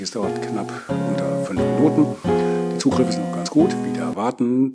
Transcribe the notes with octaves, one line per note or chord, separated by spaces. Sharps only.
B2 A#3 F4 G#4
C#3 F3 G#3 C#4
B2 G#3 C#4 F#4
F3 B3 F4 G#4
F3 B3 F4
B2 G#3 B3 F#4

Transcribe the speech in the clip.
Es dauert knapp unter fünf Minuten. Die Zugriffe sind noch ganz gut, wieder erwarten.